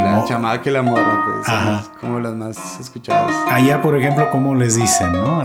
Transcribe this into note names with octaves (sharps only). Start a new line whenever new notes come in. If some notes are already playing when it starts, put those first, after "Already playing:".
Already playing: F4 F5
F2 C3
F5
A2 F#3 D#4 D#5
A2 F3
A#2 F3
F#2 F3
F#2 D#3 F#3 F4 F5
D#4 D#5
F4 F5
F2 D#3 F#3
F#5
F5
F2 C#3 D#5
A2 F#3
F#5
F5
D#5
C#5
C#3 C5